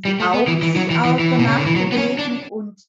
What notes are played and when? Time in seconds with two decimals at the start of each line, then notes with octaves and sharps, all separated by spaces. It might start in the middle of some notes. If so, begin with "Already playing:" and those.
0.05 G3
0.20 A3
0.34 B3
0.48 E3
0.63 E3
0.76 F#3
0.90 E3
1.05 E3
1.19 E3
1.39 B2
1.47 C#3
1.58 D3
1.66 E3
1.76 F#3
1.92 B3
1.97 C#4
2.19 D4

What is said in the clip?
die Augen sich auch danach bewegen und